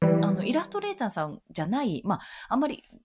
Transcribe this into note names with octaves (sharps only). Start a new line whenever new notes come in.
E3 G3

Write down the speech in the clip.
あの、イラストレーターさんじゃない、まあ、あんまり